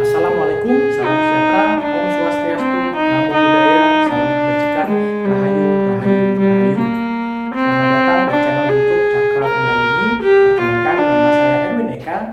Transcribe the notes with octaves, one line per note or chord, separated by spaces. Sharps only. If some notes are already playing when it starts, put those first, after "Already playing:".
Already playing: G#4
G#4
D#4
D4
C4
D#4
D#4
D4
G#3
G3
G3
G3
A#3
C4
D4
G#4
A#4
G4
F4
D4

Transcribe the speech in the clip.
Assalamualaikum, salam sejahtera, Om Swastiastu, Namo Buddhaya, salam kebajikan, Rahayu, Rahayu, Rahayu. Selamat datang di channel YouTube Cakra Kundalini. Perkenalkan, nama saya Erwin Eka.